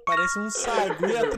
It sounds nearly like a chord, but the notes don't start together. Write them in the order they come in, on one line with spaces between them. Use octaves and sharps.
C#6 A#6 F6